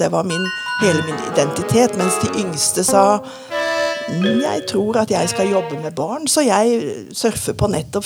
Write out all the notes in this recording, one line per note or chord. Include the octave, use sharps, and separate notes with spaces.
C6 F#6 F7
C6 A#6
B5 F#6
G2 E3 A6
A3 A#3 F#4 G#4
E3 G3 A#3 B3 C#4
B2 D3 G#3
G3 E4 F#4 G#4 A4
F#2
G#3
C4
E4 D5
F#4 B4 C#5
A#3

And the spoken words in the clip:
Det var min, hele min identitet. Mens de yngste sa mm, jeg tror at jeg skal jobbe med barn, så jeg surfer på nett og